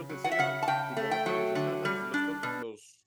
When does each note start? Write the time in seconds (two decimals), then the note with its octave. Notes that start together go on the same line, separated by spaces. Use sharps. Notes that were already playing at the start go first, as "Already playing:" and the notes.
Already playing: C#3
0.09 F#3
0.24 F#5
0.31 E5
0.39 C#3 F#5
0.62 A5
0.68 C#3 G5
0.97 A3
1.11 G5
1.26 F#3
1.55 D3
1.85 G3
2.14 D4
2.43 B2